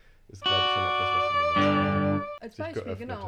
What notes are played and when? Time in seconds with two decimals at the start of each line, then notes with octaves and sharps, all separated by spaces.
0.46 F#4 D5
1.56 G2 D3